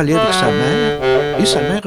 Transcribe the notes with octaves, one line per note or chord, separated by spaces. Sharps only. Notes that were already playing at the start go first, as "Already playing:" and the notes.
A3
F#3
D3
C3
D3
C3
D3